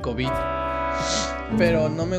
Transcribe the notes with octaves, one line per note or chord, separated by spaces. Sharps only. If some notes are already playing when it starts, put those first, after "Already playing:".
B3 C#4 E4
A#2 C#3 A3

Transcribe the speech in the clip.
COVID. Pero no me